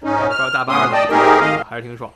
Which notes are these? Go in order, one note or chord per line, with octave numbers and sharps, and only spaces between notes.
G#2 C#4 D#4
F6
A2 B3 C#4 C6 D#6
D5 D#5 G5 A5
A3 C4 D#4 G4 G#4 A#4
D#3 D#5 F5